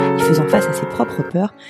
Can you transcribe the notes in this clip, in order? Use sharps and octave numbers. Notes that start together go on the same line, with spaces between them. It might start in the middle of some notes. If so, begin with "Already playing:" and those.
Already playing: C#3 F#3 A4
A#4
C5